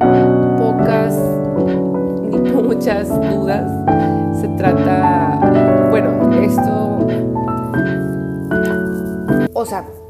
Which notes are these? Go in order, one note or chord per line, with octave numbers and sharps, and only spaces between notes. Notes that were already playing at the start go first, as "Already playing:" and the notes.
B2 F#3 C#4 F#5
D3 G3 D4 E5
C#5
F#3 C#4 E4 B4
B4
B4
F#3 B3 E4 B4
D5
D3 A3 C#4 E5
F#5
E3 A3 D4 G5
D3 A3 C#4
A5
B2 G3 D4 G5
E5
C#5
E5
A2 F#3 B3 E4
G5
B2 A3 E4
A5
E6
C#3 F#3 C#4 E4 G6
F#3 A3 E4 F#6
F#6
D3 G3 B3 E4 G6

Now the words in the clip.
pocas ni muchas dudas. Se trata, bueno, esto, o sea,